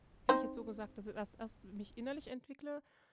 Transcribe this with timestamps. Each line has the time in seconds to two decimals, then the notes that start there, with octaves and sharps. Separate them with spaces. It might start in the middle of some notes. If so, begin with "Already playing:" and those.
0.29 C4 D#4 C5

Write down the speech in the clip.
Hätte ich jetzt so gesagt, dass ich erst, erst mich innerlich entwickle,